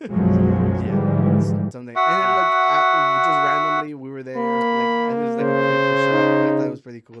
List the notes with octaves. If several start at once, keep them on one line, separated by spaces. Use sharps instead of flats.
B1 F#2 F3 F#3 G#3
G#2 D3 E3 F3 G3 G#3
F#4 E5 F#5
A#3 B5
C#3 C5
D#4